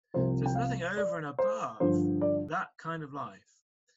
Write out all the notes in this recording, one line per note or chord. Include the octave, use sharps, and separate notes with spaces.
C2 C3 F3 C5
G5
F5
D5
C5
G2 D3 F3 C5
D5